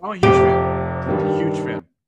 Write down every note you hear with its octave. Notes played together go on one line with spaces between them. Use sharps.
F1 F2 C3 G4
G2 D#3 G3